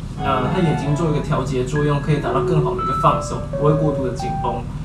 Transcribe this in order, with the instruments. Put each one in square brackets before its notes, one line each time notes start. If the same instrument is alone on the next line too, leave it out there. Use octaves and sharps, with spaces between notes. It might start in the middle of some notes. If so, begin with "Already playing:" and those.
[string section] C2 G#2 G#4 F#5 G#6
F5 F#5 A5
C#4 E4
[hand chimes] G#6
E4
F#4
E6
D5
C#5
G5